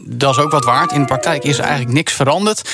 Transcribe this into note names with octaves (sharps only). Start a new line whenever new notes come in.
A#4 D6
A#4 D#6
F#4 D6
D#4 D6
F#5
F4 F5
D#5
F#4 D5
B4
A#3 A#4
B4
B3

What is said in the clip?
Dat is ook wat waard. In de praktijk is er eigenlijk niks veranderd.